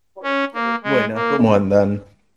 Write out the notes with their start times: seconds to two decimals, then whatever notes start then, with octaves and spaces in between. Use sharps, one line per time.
0.23 C#4
0.54 A#3
0.84 G#3
1.15 A#3